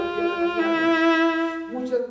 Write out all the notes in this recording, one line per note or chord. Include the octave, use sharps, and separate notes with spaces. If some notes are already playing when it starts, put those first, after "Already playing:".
Already playing: F4
E4